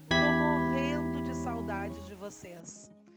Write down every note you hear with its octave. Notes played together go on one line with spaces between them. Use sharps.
E2 E4 G4 B5 G#6 B6